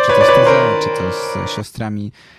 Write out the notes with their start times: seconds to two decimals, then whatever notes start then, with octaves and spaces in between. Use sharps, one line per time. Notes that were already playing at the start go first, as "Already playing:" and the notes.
Already playing: C5 D5
0.09 B4 C#5
0.21 D5
0.28 B4 C#5
0.45 A#4 C5